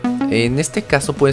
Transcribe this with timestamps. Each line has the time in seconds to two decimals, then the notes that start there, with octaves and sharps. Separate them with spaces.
0.04 B3
0.21 C#4
0.38 B3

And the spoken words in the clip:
En este caso puede